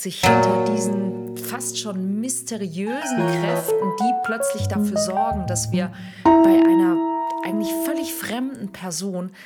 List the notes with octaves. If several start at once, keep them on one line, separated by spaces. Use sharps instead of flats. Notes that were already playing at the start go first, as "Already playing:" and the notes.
A#2 F#3
G#5 G6
E5 G5 A#5 F#6 G6 D#7
E3 F4 A#4 C#5 A#5 G6
B6
B4 C#5 D#5 E5 A5
A4
B5
F#5
F6
C#5
G2
G#3
D#5
G5
D#2
A2
F#3
E4 A#5